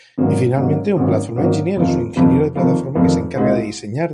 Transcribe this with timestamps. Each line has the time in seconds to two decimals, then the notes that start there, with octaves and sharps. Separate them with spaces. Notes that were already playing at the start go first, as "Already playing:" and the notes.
0.18 G#1 G#2 F#3 A#3 C#4
0.57 G#1 G#2 F#3 A#3 C#4
0.96 G#1 G#2 F#3 A#3 C#4
1.36 G#1 G#2 F#3 A#3 C#4
1.76 F1 F2 D#3 A#3 F4
2.16 F1 F2 D#3 A#3 F4
2.55 F1 F2 D#3 A#3 F4
2.95 F1 F2 D#3 A#3 F4
3.35 C2 A#2 G#3